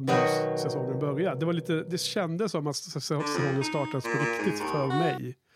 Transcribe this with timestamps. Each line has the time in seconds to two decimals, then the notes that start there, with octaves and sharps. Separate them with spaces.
0.07 B2 D#3 F#3 D#4 F#4
3.20 D3
3.34 F2
3.61 D#4
4.04 A#2
4.19 A#2
4.38 G#2
4.60 D#2
4.90 F#4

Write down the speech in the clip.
nu säsongen började. Det, var lite, det kändes som att säs- säsongen startades på riktigt för mig.